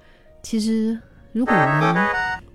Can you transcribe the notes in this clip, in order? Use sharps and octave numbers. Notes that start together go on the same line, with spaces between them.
D4 D#4 G4 A4 C#5 D#5
D#4 C#5 E5
A3 C#4 A4 G5 D6 D#6
G#4 B4 C#5 D#5
F#5 A#5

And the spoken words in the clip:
其实如果我们